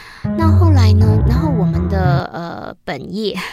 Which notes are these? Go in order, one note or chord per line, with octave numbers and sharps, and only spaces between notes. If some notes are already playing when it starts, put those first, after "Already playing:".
G#3
F#2
G#1
C2
E3
E2
C#3